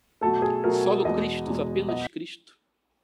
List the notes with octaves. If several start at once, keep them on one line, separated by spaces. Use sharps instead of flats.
B2 F#3 A3 A4
G#4
B2 F#3 A3 A#4
E2 B2 G#3 D#5
E2 B2 G#3
B2 F#3 B3 D#5